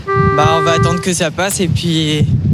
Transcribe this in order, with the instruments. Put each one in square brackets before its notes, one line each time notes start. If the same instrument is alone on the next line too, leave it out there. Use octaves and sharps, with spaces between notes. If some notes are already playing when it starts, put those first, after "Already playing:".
[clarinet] G4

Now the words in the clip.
Bah, on va attendre que ça passe et puis